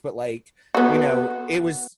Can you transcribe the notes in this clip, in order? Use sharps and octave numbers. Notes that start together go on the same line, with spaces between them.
B3 F#4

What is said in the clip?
But like, you know, it was.